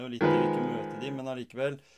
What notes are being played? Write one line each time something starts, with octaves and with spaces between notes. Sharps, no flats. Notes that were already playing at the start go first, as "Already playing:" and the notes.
D#3 F3 G#3 B4